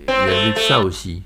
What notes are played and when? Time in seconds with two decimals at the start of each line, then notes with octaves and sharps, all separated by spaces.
0.08 C4
0.27 A3
0.56 A3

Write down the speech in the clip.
il y avait de ça aussi.